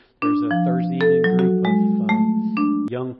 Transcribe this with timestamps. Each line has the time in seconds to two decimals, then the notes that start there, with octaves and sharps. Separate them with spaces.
0.22 D4
0.51 F3
1.01 A4
1.24 F#3
1.39 F#4
1.65 G#3
2.09 A3
2.57 D4